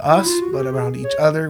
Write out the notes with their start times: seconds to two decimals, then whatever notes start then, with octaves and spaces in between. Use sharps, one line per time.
0.11 E4
0.26 F4
0.41 F#4
0.52 G#4
0.57 G4
0.73 G#4
0.88 G#4
1.04 C#5